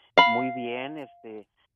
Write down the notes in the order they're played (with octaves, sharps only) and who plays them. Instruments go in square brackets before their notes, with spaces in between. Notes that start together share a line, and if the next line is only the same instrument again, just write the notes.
[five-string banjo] F5 B5